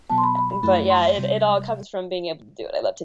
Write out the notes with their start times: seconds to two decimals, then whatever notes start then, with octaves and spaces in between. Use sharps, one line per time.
0.10 B2 F#3 B3 A5
0.18 C6
0.24 B5
0.37 B5
0.50 B5
0.63 F#2 F#3 A3 E4 B5
0.90 C6
1.18 C3 G3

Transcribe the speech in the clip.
but yeah it, it all comes from being able to do what i love to